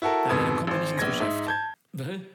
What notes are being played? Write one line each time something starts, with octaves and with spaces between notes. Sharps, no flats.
E4 F#4 A4 A#4 A5
F2 G#2 B2 B4 D#6 G#6
G#1 C5
A#1 B3 G#6 A#6
G#2 D#4 E5
A5 G6 G#6